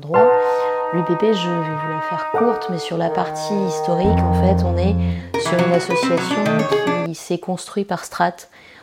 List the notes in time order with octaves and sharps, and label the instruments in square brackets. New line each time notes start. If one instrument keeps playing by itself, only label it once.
[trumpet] D#4 [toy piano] B4 [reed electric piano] F#5 A5 C6
[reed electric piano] A4 F#5 D6
[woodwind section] D#3
[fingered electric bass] F2
[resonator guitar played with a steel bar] A#4
E3
F#3
F#4
B4
C4
F#3
D4
D#3
C#5
G#4
D4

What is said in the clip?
droits. L'UPP, je vais vous la faire courte, mais sur la partie historique, en fait, on est sur une association qui s'est construite par strates